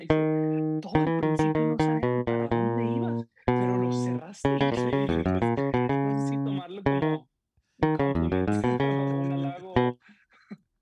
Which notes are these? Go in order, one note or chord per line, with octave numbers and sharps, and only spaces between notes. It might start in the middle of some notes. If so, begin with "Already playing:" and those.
D#3
D#3
E3
D#3
D#3
D#3
D#3
B2
A#2
A#2
B2
C#3
C#3
A#2
B2
C#3
E2
F#2
A#2
C#3
B2
C#3
C#3
D#3
D#3
C#3
E2
F#2
G#2
B2
C#3
B2